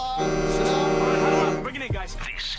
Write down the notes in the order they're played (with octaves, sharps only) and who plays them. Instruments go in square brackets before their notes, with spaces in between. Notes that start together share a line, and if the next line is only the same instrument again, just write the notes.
[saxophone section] D#3 F#3 G3 A#3